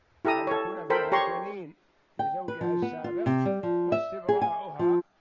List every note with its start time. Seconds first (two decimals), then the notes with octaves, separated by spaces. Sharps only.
0.25 E4 G4 A4 A#5 D#6
0.47 A4 C#5
0.90 A4 A#4 C5 G5 B5
1.12 G4 C#5 A#5 C6 C#6
2.19 G5
2.48 B4
2.61 F3
2.82 B3
3.04 F4
3.26 C3
3.45 G3
3.63 F3
3.92 E5
4.28 G#4
4.42 G#5
4.79 F3